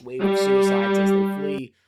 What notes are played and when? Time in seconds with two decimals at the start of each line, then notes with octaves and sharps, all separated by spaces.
0.20 G3